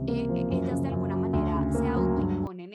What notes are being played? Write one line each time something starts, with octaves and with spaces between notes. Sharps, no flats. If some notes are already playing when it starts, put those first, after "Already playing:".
Already playing: C#2 C3 E3
A#3
F3
F#2
C#3
F#2
F#3
D2
C#3
A#3
F#3
G2